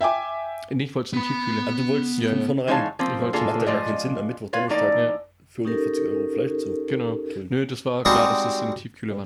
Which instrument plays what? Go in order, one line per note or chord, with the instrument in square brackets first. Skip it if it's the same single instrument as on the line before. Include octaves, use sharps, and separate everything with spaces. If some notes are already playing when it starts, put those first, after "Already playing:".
[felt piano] E5 G5 G#5 D6
[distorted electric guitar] B3 B5
[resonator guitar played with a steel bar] E3 G#3 D#4 C#5 F5 A5
F3 A#3 C4
A#3 D4 E4 F4 G#4 A4
F3 G#3 F4 D5 D#5
F4 B4 C#5 F5
E3 A3 A#3 D#4 D5 A#5
[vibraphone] C#4 D#4 G4 A4 A#4
[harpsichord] G3 G#3 C4 D#4 F#4